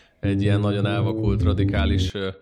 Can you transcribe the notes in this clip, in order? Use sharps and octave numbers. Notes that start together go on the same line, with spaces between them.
G2
G#2
A2
A2
C2
F2
G2
D#2
F#2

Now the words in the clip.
egy ilyen nagyon elvakult, radikális